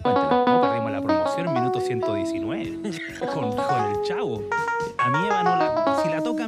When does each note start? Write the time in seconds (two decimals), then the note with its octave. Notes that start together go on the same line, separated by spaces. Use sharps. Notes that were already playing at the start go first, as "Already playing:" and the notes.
0.05 B3
0.16 C#4
0.31 B3
0.47 B3
0.63 C#4
1.09 D#4
1.25 C#4
1.47 E4
1.56 F#4
2.03 E4
3.21 B3
3.28 C#4
3.42 B3
3.58 C#4
3.69 F#4
3.79 G#4
4.52 A#4
4.68 A#4
4.99 C#5
5.14 A#4
5.30 G#4
5.46 F#4
5.60 D#4
5.77 E4
5.87 C#4
5.98 D#4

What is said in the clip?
cuéntela. No, perdimos la promoción, minuto 119. con, con el Chavo. A Mieva no la. Si la toca